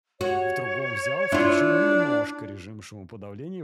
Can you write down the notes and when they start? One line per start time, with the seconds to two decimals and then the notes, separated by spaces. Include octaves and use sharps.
0.21 F#4 C#5
1.32 D4 E4 F4